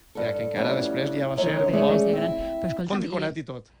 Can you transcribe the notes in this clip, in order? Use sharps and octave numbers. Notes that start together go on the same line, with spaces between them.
G2 A4
F2 A2 G3 B3 C#4
F#2 A2 C#5 D#5
G#3 A3 C#4 G#4 D5
C4 E4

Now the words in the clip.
O sigui, que encara després ja va ser Una un poc gran. Però escolta'm, condecorat i tot.